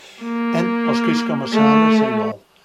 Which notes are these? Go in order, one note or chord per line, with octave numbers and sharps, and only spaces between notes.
A#3
A3